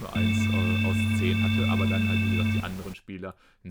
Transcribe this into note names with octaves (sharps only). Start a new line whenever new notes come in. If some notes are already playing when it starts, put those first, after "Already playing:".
G2 A3